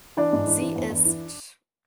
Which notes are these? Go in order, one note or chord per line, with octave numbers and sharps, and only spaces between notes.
E3 D4 D5
G#2
E3
E3
E2
E2
E3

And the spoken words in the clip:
Sie ist,